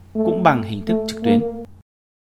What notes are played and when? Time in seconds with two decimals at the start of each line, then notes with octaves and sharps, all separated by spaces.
0.15 A3
0.88 A3
1.24 A#3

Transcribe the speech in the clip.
cũng bằng hình thức trực tuyến.